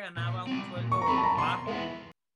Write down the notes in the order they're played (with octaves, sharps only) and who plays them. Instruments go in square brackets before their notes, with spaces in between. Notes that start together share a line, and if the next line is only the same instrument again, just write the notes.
[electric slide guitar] A#2
G3 C4
A#2
[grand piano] C#6
A#5
[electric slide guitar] G3 C4 [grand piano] B5
[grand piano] A5
A#5
[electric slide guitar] B2 [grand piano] C6
[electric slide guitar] G#3 B3 E4